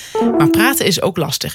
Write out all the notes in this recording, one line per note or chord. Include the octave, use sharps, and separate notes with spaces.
A4
A#3
F#4
E4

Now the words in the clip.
Maar praten is ook lastig.